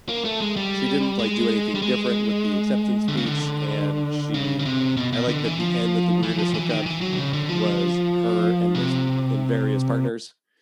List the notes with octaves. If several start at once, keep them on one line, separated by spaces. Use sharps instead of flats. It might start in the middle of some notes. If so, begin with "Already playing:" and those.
A#3
A3
G#3
G3
G#3
G3
G#3
D3
C#3
D3
C#3
C#3
C3
B2
B2
D3
E3
F3
E3
F3
E3
D#3
E3
F#3
D3
C#3
D3
F3
C3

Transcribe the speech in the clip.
she didn't like do anything different with the acceptance speech. And she, I like that the end that the weirdest hookup was her and this and various partners,